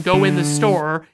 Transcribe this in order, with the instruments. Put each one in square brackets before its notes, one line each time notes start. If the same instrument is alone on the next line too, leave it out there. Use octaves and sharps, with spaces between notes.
[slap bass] D3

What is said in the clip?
go in the store.